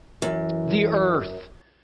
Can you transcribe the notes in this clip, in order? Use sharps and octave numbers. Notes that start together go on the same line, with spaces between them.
F#2 E3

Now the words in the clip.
The earth,